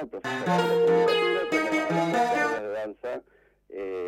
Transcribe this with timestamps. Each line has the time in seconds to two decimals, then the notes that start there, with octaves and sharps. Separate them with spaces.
0.24 B2
0.46 F3
0.58 A#4
0.87 F2
1.08 G#4
1.52 D#4
1.72 D#4
1.90 E3
2.13 A#3
2.35 D4